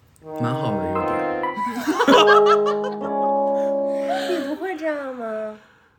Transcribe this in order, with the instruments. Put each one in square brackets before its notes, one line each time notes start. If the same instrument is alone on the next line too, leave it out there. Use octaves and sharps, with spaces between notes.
[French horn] D#3
[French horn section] B3 C4 F4 [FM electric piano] C6 D#6 E6
[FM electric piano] B5
[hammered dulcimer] D#3 G#3 E4 D#5
C#4 E4 F4 D5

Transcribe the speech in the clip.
蛮好的一个点。你不会这样吗？